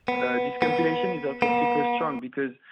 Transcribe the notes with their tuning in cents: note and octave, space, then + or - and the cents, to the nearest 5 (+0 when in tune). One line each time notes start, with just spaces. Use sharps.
B3 +5
B3 -20
B3 -45